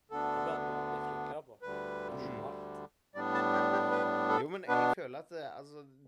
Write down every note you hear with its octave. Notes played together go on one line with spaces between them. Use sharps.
D2 D3 B3 D4 A4
D2 D3 G3 B4
A2 G3 B3 D4 D5
A5
G4
G4
B4
A4
B2 B3 D4 B4